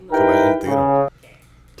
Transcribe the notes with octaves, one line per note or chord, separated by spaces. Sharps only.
D#4 E4 G4 A#4 B4 G5
C#3